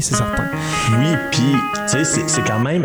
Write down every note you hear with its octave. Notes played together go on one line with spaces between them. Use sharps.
G#3
C#4
D#3
G#4
G#3
C#4
D#3
G#4
G#3
C#4
D#3
F#4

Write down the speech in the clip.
c'est certain. Oui, puis tu sais, c'est quand même